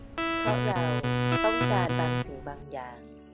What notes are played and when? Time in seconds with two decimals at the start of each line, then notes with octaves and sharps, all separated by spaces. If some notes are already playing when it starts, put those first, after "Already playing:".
0.18 E4
0.47 B2
0.76 B2
1.03 B2
1.32 E4
1.61 B2
1.89 B2